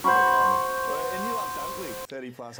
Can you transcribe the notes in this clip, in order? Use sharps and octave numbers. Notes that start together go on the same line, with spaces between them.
C5 F#5 B5 C#6